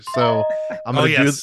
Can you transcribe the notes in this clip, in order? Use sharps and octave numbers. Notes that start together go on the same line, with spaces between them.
C6
E5
A#5
D#5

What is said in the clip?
So I'm Oh, gonna yes.